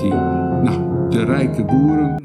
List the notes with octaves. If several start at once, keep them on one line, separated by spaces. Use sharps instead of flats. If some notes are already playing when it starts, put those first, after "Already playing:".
Already playing: F2 D3 F#3 A3 C5
F2 D3 F#3 A3 F#5
F#2 C#3 F3
F#2 C#3 F3
D#2 D#3 G#3
D#2 D#3 G#3 G5
F#5